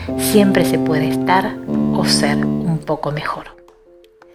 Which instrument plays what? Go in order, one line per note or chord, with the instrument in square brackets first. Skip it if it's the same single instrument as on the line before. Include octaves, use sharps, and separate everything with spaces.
[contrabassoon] C3
D2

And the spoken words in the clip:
Siempre se puede estar o ser un poco mejor.